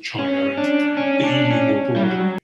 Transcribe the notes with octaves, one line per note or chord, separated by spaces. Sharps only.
C#4
D4
C#4
D4
C#4
G3
F#3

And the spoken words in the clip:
China, and the EU more broadly,